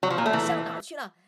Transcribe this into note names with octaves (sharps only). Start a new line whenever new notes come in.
F#3
F3
A#2
A3
E3